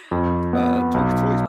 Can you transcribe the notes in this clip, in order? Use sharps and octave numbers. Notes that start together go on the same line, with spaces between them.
F2
B3
B1